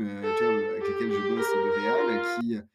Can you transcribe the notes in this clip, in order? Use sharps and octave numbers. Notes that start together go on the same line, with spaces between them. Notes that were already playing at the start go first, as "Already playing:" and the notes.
A4
G4
G4
A#4
A#4
F4